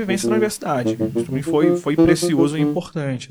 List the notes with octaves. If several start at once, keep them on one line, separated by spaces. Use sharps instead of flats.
A#2
A#2
A2
A2
A#2
C3
E3
F3
E3
F3
F3
E3
D3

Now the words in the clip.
vivência na universidade. Uhum. Isso para mim foi, foi precioso e importante,